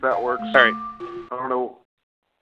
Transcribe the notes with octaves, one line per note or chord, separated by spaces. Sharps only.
F5
A3
D6
F4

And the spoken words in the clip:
that works. All right. I don't know.